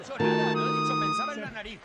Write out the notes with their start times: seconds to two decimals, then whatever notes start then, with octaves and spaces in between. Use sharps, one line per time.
0.20 D#3 A3 F4 F#4 A5
0.56 D#6